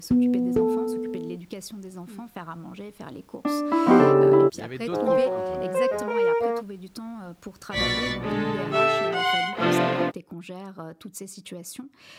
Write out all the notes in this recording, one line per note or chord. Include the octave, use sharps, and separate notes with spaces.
B3
A4
D4
E4
F3 B3 D#4 F#4 G4 C5
C#3 D4 A4
E4
G#2
C4
F#3
C5
G#3
A#4
A#3
A#1 B2 D5 C#6 A6 B6
D3 G#3 A4
G4 A4 E5
F#5 C6
C3 F3 A3 B3 D4 F4